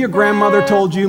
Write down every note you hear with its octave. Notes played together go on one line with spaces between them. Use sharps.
C#4 C#5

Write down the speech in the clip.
your grandmother told you,